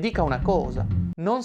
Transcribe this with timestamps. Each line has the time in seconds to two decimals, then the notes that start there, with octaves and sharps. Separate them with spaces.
0.13 B1
0.27 D3
0.42 F#3
0.64 A#3
0.76 G#2
0.91 F2